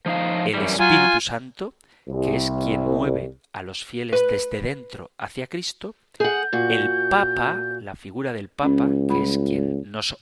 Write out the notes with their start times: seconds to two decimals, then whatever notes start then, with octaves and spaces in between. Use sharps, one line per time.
0.06 F3 D#4 F5
0.55 F#2 E3 G3
0.80 F#3 F4 G#5
2.08 C2
4.13 B4
6.20 G#4 F#5 G6
6.53 A#2 F#4
8.63 C#2 C#4
9.09 G3 F4 B5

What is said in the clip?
El Espíritu Santo, que es quien mueve a los fieles desde dentro hacia Cristo, el Papa, la figura del Papa, que es quien nos